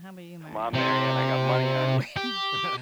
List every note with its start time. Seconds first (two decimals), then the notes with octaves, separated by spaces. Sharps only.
0.73 C3
2.16 G4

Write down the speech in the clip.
How about you, Come Marianne? on, Marianne. I got money I on you. would,